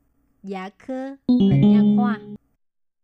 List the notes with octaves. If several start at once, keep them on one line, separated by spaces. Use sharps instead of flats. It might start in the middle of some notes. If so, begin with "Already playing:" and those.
B3
G3
C#3
G#3